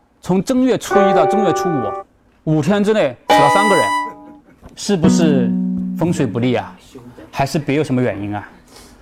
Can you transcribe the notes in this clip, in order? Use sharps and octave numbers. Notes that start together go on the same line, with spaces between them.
F#4 G4 D5
D4 B4 D#5 G#5 B5
F#3 B3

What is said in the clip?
从正月初一到正月初五，五天之内死了三个人，是不是风水不利啊？还是别有什么原因啊？